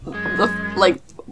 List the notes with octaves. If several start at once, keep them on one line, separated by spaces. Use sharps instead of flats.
F#2 G#3 G#6